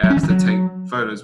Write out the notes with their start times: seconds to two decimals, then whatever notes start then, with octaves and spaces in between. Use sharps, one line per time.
0.03 F#3
0.10 C#4
0.17 E3
0.23 D#3
0.30 F#3